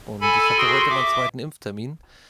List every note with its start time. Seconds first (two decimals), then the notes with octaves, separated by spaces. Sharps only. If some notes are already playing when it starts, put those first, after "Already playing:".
0.21 A4 G#5 B5
0.58 F#4 G#4 G5 C6
0.90 E5 D6